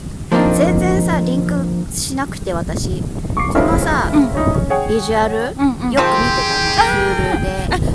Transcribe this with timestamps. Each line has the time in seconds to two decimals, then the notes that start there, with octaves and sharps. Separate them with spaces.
0.32 F3 A#3 C4 D4 D#4
3.37 C#6 D6 C7
3.55 G#3 C4 C#4 E4 F4 A#4
4.35 C#4 D#4 E4
4.54 C#4
4.70 G#4 C#5 F#5 G5
5.97 D#3 F3 C4 G4 G#4 G5